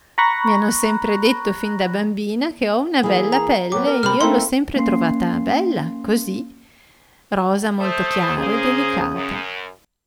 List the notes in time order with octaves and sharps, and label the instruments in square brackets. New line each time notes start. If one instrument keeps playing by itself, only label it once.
[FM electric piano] A#5 B5 C#6 F#6 A#6
[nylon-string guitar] E3 A#3 [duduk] G#4
[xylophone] A#5
[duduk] F#3 [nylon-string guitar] B3 G4 [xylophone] D6
[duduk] A#4
[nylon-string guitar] C3 G3 C4 [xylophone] B5 F6
[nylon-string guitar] A3 A#3 D#4 [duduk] C4 [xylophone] C6
[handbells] A#3 C#4 C6 C7
[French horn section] A3 C5 [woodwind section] D#6
[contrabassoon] C#3 [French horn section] A#3 G#4 C5
[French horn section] F#2